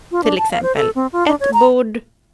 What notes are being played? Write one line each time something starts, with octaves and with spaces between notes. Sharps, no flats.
F4
D4
A5
F5
C5
A4
C4
F4
D4
C#5
A#5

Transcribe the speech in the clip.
Till exempel ett bord,